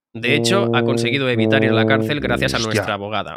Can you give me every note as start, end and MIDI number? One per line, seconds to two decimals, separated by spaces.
0.24 1.14 46
1.35 2.11 45
2.20 2.57 36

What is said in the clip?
De hecho, ha conseguido evitar ir a la cárcel gracias a nuestra abogada.